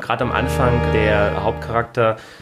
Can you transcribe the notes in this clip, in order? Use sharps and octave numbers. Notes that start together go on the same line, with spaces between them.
D#2 D4 G#4 A#4